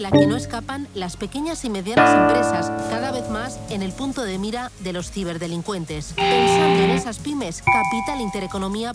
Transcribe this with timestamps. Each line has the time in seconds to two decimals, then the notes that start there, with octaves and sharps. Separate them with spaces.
0.12 G2 C#3 D4 A#6
1.97 A2 D4 D5 D#5 F#5 F6
6.18 F2 G4 G5 A#5
7.67 G5 B5 C#7 D7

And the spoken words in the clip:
la que no escapan las pequeñas y medianas empresas, cada vez más en el punto de mira de los ciberdelincuentes. Pensando en esas pymes, Capital Intereconomía